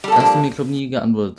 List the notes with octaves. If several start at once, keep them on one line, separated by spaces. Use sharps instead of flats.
F3 G3 A#3 D4 A4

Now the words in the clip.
Da hast du mir, glaub nie geantwortet.